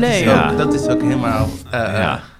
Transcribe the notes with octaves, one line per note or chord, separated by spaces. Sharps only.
A#3
G#3 B3
E2
E2 D4
B2 D#4
F#3 D4
F#2
C4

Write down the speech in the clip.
Dat is, Ja. ook, dat is ook helemaal... eh, Ja.